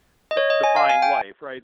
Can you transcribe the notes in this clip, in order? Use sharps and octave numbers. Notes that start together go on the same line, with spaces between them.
D#5
C#5
D#5
G#5
F5
G#5
G5